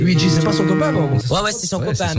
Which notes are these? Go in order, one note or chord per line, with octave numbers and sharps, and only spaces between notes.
D#3 E4
C#3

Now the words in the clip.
Luigi, euh, c'est pas son copain, non bon, Ouais, ouais, c'est son ouais, copain, son...